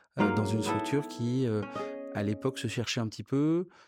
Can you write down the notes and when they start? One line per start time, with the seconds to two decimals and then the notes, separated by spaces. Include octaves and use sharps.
0.19 G#2 F#3 A#3 F5
0.66 B3 E4 A4
1.62 C#4
1.75 G#4 D#5